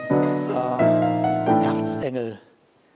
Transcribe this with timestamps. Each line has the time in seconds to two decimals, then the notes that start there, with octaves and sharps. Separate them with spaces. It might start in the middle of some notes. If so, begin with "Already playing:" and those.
Already playing: D#5
0.10 D3 F#3 B3 D4
0.79 A#2 F3 A#3 D#4 E5
1.02 F5
1.24 F#5
1.46 A2 E3 A3 D4 G5